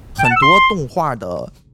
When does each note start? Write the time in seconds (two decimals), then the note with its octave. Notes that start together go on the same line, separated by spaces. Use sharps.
0.19 G5
0.25 A5
0.30 F#5
0.36 E6
0.42 C6